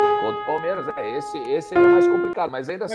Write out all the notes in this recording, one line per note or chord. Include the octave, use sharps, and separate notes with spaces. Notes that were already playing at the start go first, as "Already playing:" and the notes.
Already playing: G#4
F4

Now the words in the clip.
Contra o Palmeiras, é. Esse, esse aí é mais complicado, mas ainda assim.